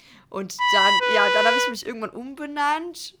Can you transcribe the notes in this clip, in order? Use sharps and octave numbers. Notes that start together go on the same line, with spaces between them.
B5
B4